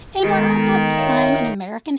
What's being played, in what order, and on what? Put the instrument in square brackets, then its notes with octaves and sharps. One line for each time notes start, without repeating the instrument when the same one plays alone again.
[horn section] D#3 [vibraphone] G#3 B3 A4
[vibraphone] C#5 E5 F5